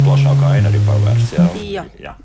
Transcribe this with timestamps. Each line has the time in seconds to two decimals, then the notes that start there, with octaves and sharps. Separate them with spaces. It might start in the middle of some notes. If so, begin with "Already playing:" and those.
Already playing: C#3
0.59 G#2
1.11 A#2
1.38 F3